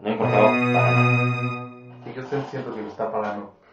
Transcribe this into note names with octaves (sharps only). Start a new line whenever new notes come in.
B2 D#6